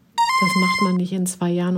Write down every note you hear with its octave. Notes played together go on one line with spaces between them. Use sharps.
A#5
C6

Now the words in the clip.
Das macht man nicht in zwei Jahren.